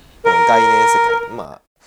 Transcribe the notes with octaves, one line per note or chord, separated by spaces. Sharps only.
A#4